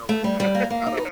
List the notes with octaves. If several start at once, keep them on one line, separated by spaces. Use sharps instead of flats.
A3
G3
G3
A#3
A#3
D#4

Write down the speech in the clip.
over here, man. I don't Yeah,